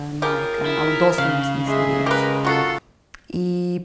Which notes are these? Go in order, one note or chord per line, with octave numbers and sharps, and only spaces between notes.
C#3 F4 G4 G#4 A#4
E4
C#3 F5
G#3 G#4 E5
G4 A#4 B4
F#3 F4 F#4 A4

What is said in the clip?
na ekran, ali u doslovnom smislu riječi. I